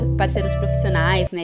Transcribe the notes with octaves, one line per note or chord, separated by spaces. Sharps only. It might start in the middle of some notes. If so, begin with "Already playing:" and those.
Already playing: C#2 C3 E3
D5 E5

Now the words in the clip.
parceiros profissionais, né?